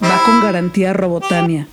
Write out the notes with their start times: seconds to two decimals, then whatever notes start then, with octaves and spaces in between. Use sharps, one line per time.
0.02 G3 C4 E4
1.22 G4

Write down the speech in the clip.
Va con garantía Robotania.